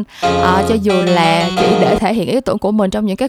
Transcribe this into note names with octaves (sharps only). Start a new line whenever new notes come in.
F2 C#3 F3 F4
G3 G4
F#3 F#4
G3 G4
F#3 F#4
G#2 D#3 F3 F#3 F4